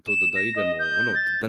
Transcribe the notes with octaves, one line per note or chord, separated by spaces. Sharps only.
E7
A#6
D#5
G6
A6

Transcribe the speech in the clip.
to da, da idemo, ono, da